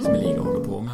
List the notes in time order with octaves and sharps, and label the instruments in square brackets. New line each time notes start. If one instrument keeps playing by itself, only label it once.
[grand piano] C#2 C#3 E3 A#3 D5
C#5
B4